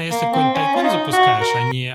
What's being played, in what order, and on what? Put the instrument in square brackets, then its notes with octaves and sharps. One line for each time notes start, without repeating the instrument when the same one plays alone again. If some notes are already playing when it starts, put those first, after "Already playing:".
[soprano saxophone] A#3
C4
C#4
F4
D#4
F#4
A#4